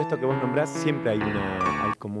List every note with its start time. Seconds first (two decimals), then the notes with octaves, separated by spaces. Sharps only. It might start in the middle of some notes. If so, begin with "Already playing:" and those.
Already playing: E3 A5
0.30 C#3
0.75 E3
1.21 D2
1.61 D6
1.66 D2 C#6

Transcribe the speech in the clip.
esto que vos nombrás siempre hay una hay como